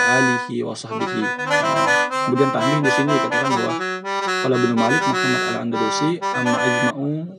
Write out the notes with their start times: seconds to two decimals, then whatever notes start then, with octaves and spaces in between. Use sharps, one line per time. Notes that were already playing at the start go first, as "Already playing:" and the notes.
Already playing: B3
0.90 A3
0.99 G3
1.06 F#3
1.21 B3
1.38 B3
1.46 C4
1.50 B3 D4
1.62 C4 E4
1.74 C4 E4
1.86 B3 D4
2.10 C4
2.34 C4
2.58 C4 E4
2.82 B3 D4
3.07 C4 E4
3.30 B3 D4
3.43 C4
3.49 G3
3.56 F#3
3.67 E3
3.79 F#3
4.03 G3
4.21 G3
4.27 F#3
4.52 F#3
4.76 G3
4.88 B3
5.00 G3
5.12 F#3
5.72 G3
6.21 G3
6.33 B3
6.45 B3 D4
6.52 C4
6.57 B3 D4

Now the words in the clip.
alihi wa sahbihi. Eh, kemudian tahmih di sini dikatakan bahwa kalau bin Malik Muhammad Al Andalusi amma ajma'u